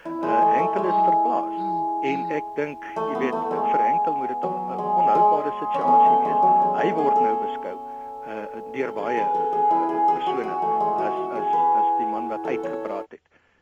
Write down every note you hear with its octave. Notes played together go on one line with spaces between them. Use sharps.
E4
G#3
A3
A3
G#3
A3
B3
A3
G#3
F#3
G#3
G#3
C#4
B3
A3
A3
G#3
F#3
G#3
A3
G#4
A4
A4
G#4
B4
A4
G#4
E4
G#4
G#4
F#4
F#4
A3
G#3
F#4
F#4
G#4
B4
A4
C#5